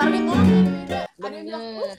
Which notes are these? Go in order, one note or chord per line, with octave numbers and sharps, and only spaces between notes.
A#3 D#4 F#4 G4
F#2 B2 G#3 B3 C#4
C#3 F#3 E4 A4
C#4
C5 D#5 F5